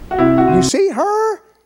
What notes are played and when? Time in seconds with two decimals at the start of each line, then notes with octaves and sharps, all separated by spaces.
0.11 F#4
0.18 C3 E4
0.38 F#4
0.48 C3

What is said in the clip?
you see her?